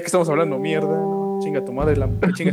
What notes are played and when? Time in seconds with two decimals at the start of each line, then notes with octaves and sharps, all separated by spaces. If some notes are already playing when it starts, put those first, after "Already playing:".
0.19 G3
1.80 G#1 E2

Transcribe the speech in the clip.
que estamos hablando mierda, ¿no? Chinga tu madre, la, chinga